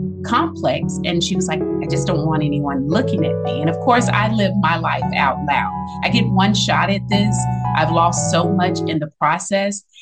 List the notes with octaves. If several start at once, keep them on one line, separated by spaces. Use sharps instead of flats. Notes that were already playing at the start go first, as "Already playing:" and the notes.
Already playing: F#2 D3 F#3 F#4
E4
E2 D3 F#3
F#4
E4 G#4
C#2 C#3 F#3 G#4 B4
G#2 E3 A4 C#5
B4 D5
D5 F#5
C#2 B2 F#3 E5 G#5
E2 D3 F#3 F#5 A5
G#5 B5
C#2 B2 F#3
C#2 B2 F#3 F#5 A5
F#5 A5
G#5 B5
F#5 A5
G#2 E3 D5 F#5
E4 G#4
F#4
E4 G#4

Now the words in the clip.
complex and she was like, I just don't want anyone looking at me. And of course, I live my life out loud. I get one shot at this. I've lost so much in the process.